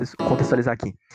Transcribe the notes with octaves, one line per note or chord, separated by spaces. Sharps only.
A#2 E3 G#3 C#4 E4